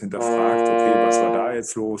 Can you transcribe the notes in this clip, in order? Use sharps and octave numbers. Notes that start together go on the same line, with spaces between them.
A#2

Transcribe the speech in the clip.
hinterfragt, okay, was war da jetzt los?